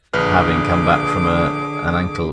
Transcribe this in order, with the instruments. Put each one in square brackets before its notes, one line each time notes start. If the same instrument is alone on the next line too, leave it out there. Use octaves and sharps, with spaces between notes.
[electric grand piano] A#1 B4 F6 [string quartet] D3 D6 [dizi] G#4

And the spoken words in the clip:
having come back from a an ankle.